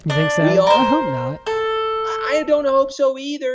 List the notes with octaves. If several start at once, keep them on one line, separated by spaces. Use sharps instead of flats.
D4
A#4 C5
A4